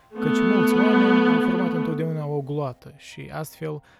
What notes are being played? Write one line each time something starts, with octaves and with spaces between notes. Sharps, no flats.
A3 B3